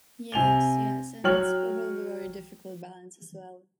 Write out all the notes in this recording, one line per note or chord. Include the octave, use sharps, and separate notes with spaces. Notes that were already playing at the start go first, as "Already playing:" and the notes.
C3 G#5 F7 G7
F#3 C#5 G5 F6 F#7